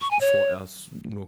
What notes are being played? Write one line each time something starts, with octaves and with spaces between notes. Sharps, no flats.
C#6
G#5
C#5